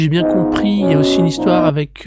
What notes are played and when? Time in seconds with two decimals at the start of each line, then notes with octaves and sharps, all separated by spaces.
0.17 G#2 F3 B3 D#4
0.77 B2 F#3 C#4
1.36 A#2 F3 B3 D#4